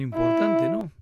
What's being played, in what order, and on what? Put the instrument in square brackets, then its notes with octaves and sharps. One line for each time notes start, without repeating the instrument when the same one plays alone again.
[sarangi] E4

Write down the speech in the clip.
importante, ¿no?